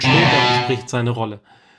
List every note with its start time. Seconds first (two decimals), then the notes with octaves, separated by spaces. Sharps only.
0.04 C3
0.10 D3
0.15 A#2
0.21 E2
0.26 B2